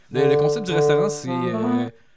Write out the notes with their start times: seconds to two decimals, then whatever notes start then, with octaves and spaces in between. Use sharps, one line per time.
0.12 D3
0.68 D3
1.24 F3
1.53 A3
1.63 B3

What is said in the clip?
le, le concept du restaurant, c'est.